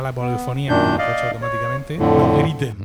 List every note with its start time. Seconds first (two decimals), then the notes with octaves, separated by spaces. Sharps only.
0.21 B3
0.69 F#2 A#2 D#3 D4 G6
0.98 D5 D#5 F5
1.42 C#5
1.99 F2 A2 D3